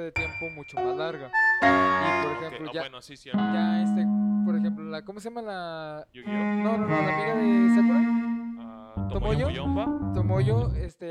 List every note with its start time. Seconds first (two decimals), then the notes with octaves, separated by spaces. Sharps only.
0.16 D7
0.77 F#4
1.34 A5
1.62 F#2 C#5 F5 A#6
2.02 F4
3.34 G#3 F#5
6.25 G#3
6.86 D#3
7.31 A#3
8.97 G2
9.13 F1
9.30 D3
9.43 F2
9.65 C#4
9.86 D4
10.02 G2
10.17 G#2
10.36 C3
10.49 A2
10.62 B1